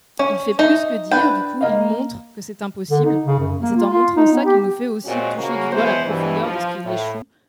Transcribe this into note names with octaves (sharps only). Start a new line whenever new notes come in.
C#4 C#5
D#4 D#5 E5
D4 E4 B4 G5
A#3 D#5 F5
D3
D#4
C#3
F#2
A#3
F4
F4
D#4
B3
G4
A#2 G#3 C4 C#4 F#4
C#3 A#3 F#4
B2 E3 F#3 G#3 B3 C5
G2 B2 E3
F3
A2